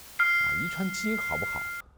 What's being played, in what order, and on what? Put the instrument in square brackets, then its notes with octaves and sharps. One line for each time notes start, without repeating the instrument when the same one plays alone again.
[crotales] F6 C7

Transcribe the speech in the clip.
啊，遗传基因好不好？